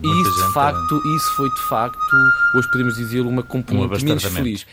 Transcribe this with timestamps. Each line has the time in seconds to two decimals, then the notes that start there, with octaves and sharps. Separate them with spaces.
0.04 D#6
0.07 D6
0.73 D#6
1.99 D#6
2.09 F6